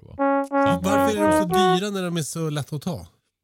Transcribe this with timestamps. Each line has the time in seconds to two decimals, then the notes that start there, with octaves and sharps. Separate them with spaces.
0.19 C#4
0.52 C#4
0.85 C#4
1.18 D#4
1.51 F#4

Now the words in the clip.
Va? Samma Varför är de så dyra när de är så lätta att ta?